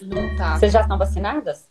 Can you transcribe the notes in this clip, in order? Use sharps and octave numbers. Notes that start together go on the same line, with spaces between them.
D2 G#3 F#4 D#5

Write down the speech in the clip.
Não está. Vocês já estão vacinadas?